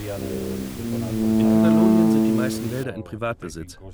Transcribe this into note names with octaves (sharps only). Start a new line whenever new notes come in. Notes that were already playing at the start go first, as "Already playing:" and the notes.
C2
A#2
A2